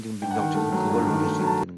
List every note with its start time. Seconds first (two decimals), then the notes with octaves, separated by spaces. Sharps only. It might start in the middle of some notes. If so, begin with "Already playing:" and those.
0.22 G2 G5
0.31 F#5
0.39 D#3 G5
0.55 A3
0.72 F#3
0.89 G2
1.05 D#3
1.22 A3
1.39 F#3
1.45 A5